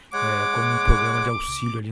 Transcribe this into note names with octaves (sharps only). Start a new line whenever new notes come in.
G#3 C#5 F#5 D6